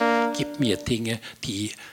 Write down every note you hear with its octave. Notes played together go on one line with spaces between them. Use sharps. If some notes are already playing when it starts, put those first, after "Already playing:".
Already playing: A#3 D4
D4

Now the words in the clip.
Gib mir Dinge, die